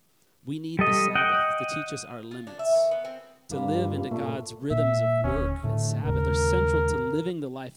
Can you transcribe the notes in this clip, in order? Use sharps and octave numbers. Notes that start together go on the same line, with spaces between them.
G3 A4 D#5
D#5 F#5 G5
F4
D4
E5
D#3
B3
C4
G2 A#3 F4 B5
A#2 A3
A#2 E5
D#1 D2 C#4
A2 D3 A3
D#2 G#2 C#3 A#4